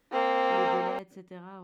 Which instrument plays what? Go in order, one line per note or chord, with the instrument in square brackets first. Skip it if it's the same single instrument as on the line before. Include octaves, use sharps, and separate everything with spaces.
[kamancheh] A#3 C4